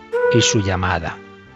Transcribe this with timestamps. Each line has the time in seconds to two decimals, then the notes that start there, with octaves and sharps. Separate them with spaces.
0.12 A#4
0.17 B4